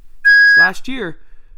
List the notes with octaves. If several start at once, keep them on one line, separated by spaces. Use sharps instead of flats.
G#6